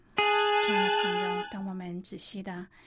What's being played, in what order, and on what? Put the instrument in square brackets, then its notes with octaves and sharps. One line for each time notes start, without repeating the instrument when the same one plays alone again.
[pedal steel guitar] G#4 [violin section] G#5 A5 F#6